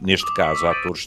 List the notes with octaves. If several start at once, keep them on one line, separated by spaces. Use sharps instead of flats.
D6 D#6
C#6 B6 C#7 F#7
E6
G6 A6 D7 D#7 F#7